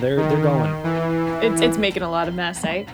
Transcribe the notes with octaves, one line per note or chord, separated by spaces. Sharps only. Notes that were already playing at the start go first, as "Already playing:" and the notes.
D#3
E3